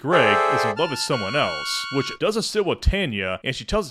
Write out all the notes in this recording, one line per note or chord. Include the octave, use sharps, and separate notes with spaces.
G#4 A4 C5 D5 E5 G5
A5 F6
C#6 F6 F#6